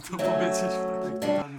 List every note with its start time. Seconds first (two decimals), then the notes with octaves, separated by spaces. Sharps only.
0.19 F#3 A3 C#4 F#4
1.22 C#3 G3 D4